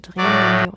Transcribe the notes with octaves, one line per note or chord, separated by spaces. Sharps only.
A2 F#3 D5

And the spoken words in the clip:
drehen, wenn wir